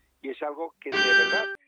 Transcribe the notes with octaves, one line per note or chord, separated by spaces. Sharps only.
G4 G6